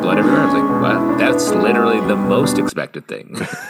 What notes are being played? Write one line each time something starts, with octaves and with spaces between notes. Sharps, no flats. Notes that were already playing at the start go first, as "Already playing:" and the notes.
Already playing: D#3 G#3 B3
D4
C#4
G#3
B2
E4
D4
B3
G#3
F#4
B3
G3
B2
D4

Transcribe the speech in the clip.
blood everywhere, I was like, wow, that's literally the most expected thing.